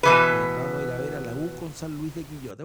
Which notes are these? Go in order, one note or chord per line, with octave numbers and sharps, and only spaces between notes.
B2 E3 B4